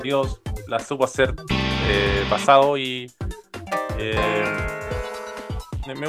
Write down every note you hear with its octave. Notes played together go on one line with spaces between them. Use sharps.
C2 G3 A3
D#4 G4 C5 D5
E3 G#3 A3 C4 F4 C5
D#3 F6 D7
A4 B4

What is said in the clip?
Dios, la supo hacer eh, pasado y eh, me